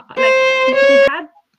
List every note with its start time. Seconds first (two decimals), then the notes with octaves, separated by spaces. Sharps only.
0.18 C5
0.75 C#5